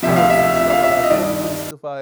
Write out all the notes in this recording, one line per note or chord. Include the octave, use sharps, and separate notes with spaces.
D2 C3 F3 E5
F5
E5
E5
F5
E5
D#5
G2 D#3 D5